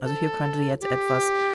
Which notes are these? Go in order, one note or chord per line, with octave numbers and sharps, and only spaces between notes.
A4
G4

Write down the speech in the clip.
Also hier könnte jetzt etwas